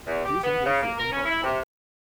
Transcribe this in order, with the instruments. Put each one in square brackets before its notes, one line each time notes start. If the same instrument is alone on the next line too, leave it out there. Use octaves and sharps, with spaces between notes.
[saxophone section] E2
G4
B3
C#3
A#3
A#4
C#4
E4
C3